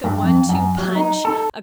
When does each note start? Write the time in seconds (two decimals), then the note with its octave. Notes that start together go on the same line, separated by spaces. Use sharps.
0.04 G2
0.22 F2
0.49 F#2
0.78 F#3
0.95 D#4
1.25 A4